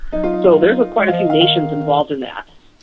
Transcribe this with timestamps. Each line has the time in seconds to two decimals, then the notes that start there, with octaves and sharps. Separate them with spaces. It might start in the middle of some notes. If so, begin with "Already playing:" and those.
0.12 F#3 D#4
0.24 F4
0.33 D#4
0.44 F4
0.98 G#3 D#5
1.08 F3 F5
1.18 D#5
1.26 D#3 F5
1.41 D#3 F5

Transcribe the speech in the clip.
So there's a, quite a few nations involved in that.